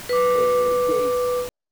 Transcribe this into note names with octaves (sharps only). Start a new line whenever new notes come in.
B4 D6